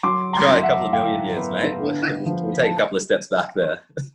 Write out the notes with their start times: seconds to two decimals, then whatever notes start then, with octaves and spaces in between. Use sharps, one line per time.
0.03 F#3 C6 D6
0.33 A#5 C6
0.48 F#3
0.62 E5 F#5
0.93 A2 F5 G5
1.37 B3
1.81 D3
2.26 F3
2.63 A5